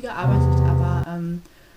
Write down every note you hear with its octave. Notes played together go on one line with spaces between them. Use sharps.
E2 C3